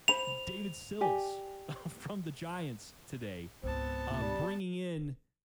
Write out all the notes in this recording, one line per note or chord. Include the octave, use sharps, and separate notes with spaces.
C5 B5 F7
G4 D5 G#5
C#2 G#2 B3 C4 A5
G3